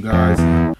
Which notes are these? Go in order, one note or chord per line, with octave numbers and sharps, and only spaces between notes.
F2
E2